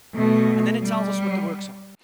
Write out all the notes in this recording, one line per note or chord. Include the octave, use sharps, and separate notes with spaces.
B2 A3
G3